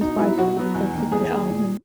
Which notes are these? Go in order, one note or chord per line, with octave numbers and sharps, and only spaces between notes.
B2 D#4
F#3 B3 E4
B2 F#4
F#3 B3
E2
D#3 A#3
E2 G#4
D#3 A#3
A#2